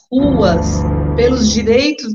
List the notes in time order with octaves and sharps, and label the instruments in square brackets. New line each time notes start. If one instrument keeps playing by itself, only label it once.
[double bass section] G1 D2 E3 F3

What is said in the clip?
ruas pelos direitos